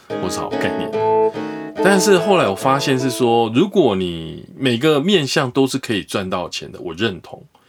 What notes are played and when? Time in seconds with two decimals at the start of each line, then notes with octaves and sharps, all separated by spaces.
0.10 D#3 G#3 C#4 G#4
0.51 D#3 A3 C#4 F#4
0.93 A2 E3 A3 E4 A4
1.34 D#3 A3 C#4 F#4
1.75 G#3 D#4 F#4 A4 E5
2.17 B3 E4 B4 E5
2.59 E3 B3 F#4 A4 C#5
3.00 E4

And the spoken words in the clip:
或者炒概念的。但是后来我发现是说，如果你每个面向都是可以赚到钱的，我认同，